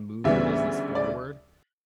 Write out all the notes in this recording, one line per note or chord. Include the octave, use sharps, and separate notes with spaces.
D2 C#3 E3 G3 B3 E5
D5